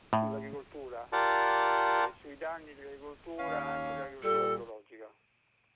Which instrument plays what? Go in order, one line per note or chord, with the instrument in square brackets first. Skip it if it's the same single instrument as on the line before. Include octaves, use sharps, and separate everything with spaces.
[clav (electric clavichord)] A2
[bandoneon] F4 G4 A#4 D5 F#5 A5
[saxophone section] D#2 C#4 F5
[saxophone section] A#2 G3 [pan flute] A4